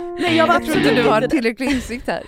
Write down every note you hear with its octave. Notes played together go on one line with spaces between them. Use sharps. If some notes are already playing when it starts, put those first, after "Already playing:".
Already playing: F4
A#2 A#3
G2 D3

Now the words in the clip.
Nej jag var Jag tror absolut inte du har inte tillräcklig insikt här.